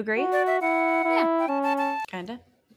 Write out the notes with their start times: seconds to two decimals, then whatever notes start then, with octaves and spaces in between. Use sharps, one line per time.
0.18 F#4
0.32 D5
0.47 E5
0.61 E4 F#5
1.04 E4
1.39 G5
1.48 C#4 A5
1.63 A5
1.78 A5